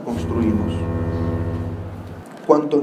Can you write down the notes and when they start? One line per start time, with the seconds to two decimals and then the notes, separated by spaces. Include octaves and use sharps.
0.13 G1 E2